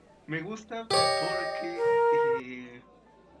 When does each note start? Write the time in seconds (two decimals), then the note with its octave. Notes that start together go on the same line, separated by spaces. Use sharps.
0.91 G4 C#5 D#5
1.76 A#4